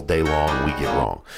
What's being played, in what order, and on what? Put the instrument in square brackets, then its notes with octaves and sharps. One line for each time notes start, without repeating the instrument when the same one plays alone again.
[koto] A4
F#4 A#4 C#5 G5
G3 B3 D#4 G#4 D5 G#5
F#4
D3 F#3 G3 A#3 B3 C#4